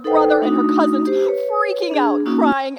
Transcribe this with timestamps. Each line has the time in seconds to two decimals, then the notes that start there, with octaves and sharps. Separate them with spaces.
0.04 D#4 A4 B4 C5 F#5 G5
0.42 A3 D4 D#4 F#4 D#6
1.06 G4 C5
1.24 B4 C#5
1.91 D4 G#4
2.25 A#3 C#4 D#4 F#4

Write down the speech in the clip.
brother and her cousins freaking out, crying